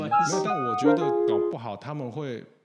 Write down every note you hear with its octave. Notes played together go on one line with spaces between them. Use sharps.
G#5 E6 F6
D#4 G4
F#5 D#6
D4 A#4 C5 F5
F4 G#4